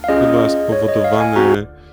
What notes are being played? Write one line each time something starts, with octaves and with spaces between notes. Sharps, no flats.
F5
C#4 F4 G#4 D#5
C#5
D#5
F5
G#5
C4 F#4 A#5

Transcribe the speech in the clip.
chyba spowodowany